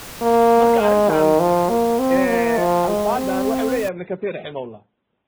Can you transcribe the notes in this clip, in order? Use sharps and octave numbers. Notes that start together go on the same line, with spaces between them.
A#3
G#3
D#3
F3
A#3
C4
A#3
F3
G#3
C4